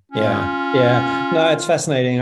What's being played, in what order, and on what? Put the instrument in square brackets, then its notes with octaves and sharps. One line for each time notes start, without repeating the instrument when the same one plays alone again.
[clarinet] C#4 [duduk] F4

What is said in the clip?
Yeah, yeah. No, it's fascinating.